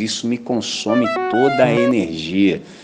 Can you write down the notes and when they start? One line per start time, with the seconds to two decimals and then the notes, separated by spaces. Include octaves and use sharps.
0.88 D5
1.04 E5
1.16 F#4
1.34 F#5
1.48 F5
1.64 D3
1.77 C#5